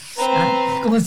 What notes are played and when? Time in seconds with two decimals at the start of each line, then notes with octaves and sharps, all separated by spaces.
0.18 C4 B4 A#5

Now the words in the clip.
¿Ah?